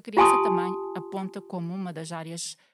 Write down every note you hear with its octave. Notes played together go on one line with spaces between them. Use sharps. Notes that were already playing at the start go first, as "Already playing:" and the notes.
F4 G4 G#5 A5 C6 D#6